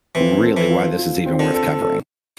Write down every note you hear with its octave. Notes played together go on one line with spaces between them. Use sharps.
E3 C4
A4
E3
F4
F4
C4
D3
A4
A4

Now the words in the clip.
really why this is even worth covering.